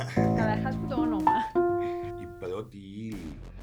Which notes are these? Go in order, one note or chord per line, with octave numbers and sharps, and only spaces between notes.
A1
D#4
A5
F4